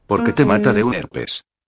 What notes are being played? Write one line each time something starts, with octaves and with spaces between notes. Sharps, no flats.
A#3
G#3